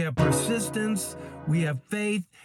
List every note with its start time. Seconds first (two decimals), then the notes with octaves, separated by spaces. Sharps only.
0.17 E2 C#3 F#3 D#4 B4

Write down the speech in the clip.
have persistence, we have faith,